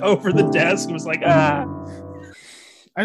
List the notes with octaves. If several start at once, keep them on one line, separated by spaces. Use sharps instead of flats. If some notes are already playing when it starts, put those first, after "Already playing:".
Already playing: C3
C3 E3 A3 D4 G4
G1 F#2 E3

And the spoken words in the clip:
over the desk and was like, ah. I